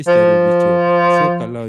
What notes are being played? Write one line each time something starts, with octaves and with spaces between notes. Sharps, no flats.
F3